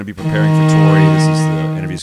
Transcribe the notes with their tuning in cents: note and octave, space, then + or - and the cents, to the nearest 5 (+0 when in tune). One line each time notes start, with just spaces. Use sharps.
D#3 +10